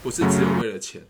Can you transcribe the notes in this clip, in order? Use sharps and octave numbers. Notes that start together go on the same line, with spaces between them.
F#2 C#3 F#3 A3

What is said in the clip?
不是只有为了钱。